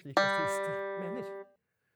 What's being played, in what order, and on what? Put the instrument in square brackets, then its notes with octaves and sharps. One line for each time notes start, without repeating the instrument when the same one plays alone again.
[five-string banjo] G3